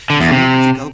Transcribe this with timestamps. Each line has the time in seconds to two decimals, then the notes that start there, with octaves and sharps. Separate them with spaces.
0.10 D3
0.21 E2
0.31 C3